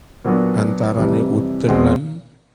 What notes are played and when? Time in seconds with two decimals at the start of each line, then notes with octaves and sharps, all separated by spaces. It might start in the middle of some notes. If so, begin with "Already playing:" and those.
0.25 A#2 F#3 B3 D4 F#4
0.96 F2 C3 E3 G3
1.68 E2 B2 G#3 C4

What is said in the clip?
antarane udelan